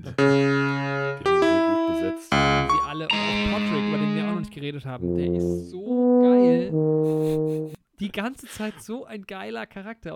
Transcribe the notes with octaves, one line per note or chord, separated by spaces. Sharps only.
C#3
G4
E4
C#2
C#6
G#3 A#5
F2
B3
D#3